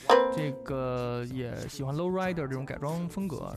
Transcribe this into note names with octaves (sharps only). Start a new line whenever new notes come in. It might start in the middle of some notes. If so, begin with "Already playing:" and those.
A#3 C4 B4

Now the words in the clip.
这个也喜欢 Low Rider 这种改装风格。